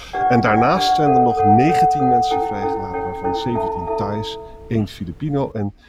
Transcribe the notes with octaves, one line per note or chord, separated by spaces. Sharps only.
D4 G4 B4 D5 F#5
D4 G4 B4 D5 F#5
D4 G4 B4 D5 F#5
A4 C#5 F#5
A4 C#5 F#5
A4 C#5 F#5
A4 C#5 F#5
C#4 E4 A4 C#5 G5
C#4 E4 A4 C#5 G5
C#4 E4 A4 C#5 G5
C#4 E4 A4 C#5 G5
E4 A4 E5 A5
E4 A4 E5 A5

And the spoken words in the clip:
En daarnaast zijn er nog 19 mensen vrijgelaten, waarvan 17 Thais, 1 Filipino en